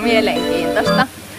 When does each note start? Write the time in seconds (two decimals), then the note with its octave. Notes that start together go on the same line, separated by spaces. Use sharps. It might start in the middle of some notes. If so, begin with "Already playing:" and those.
Already playing: B3 D4 A4 D5 F5
0.36 B4
0.86 F3 G#3 D5